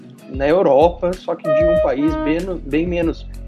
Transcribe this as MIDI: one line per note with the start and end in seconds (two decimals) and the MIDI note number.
1.45 1.85 75
1.98 2.29 63